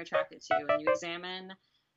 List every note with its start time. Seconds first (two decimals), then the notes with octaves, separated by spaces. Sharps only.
0.14 C#5 D#5
0.51 E5 F#5
0.69 D5 E5
0.87 C5 D5